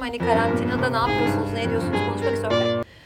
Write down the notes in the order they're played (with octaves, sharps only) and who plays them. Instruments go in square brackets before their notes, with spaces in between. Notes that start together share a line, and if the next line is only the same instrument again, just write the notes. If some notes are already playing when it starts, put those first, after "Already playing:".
[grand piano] F2 [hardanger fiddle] A#4
[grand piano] G2
A#2
C3
[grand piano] G#2 [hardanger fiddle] G#4
[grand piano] G#2
G2
F2
F2
[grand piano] G2 [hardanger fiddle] G#4
[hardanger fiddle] A#4
[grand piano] A#2 [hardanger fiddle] D5